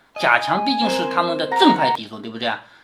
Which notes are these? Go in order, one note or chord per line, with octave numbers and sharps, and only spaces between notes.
D#5 G#5
C4 A#4 C5
F#5 A#5